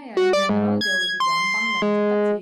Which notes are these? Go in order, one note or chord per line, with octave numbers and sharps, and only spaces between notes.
F#4
D5
G#2
G#6
C6
G#3